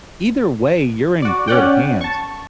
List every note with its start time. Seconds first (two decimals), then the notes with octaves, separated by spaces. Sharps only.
1.22 F#4 D5
1.47 C#4 D5 F#5 G5
2.01 A5 C#6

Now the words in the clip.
either way, you're in good hands.